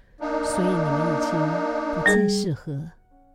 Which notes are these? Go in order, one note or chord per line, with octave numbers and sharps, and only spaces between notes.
A#3 D4 D#4
G3 G#4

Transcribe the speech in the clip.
所以你们已经不再适合，